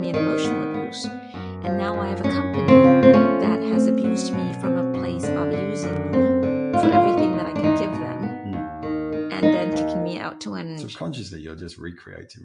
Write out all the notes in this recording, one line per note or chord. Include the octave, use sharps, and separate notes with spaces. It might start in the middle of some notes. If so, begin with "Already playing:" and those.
Already playing: G3 C4
D#3
B3
B3
B3
F#2
F3
F#2
F#2 C#4
C#3
C4
F3
C4
A3 C#4
A3
C4
F#3
B2
C4
F#2
D3
D3
F#2
C4
D3
B2 F4
E4
F4
B2
D#4
E2
D4
E2 D#4
B2
B3
D#2
D#3
D#3
D#3 D#4
D#2